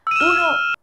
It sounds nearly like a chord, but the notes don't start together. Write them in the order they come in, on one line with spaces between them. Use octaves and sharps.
E6 D#7 E7 F6